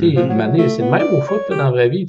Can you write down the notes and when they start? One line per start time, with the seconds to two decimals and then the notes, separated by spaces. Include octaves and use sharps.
0.16 F3
0.29 F#3
0.58 A3
0.80 B3
0.99 D5
1.28 C#5
1.51 G4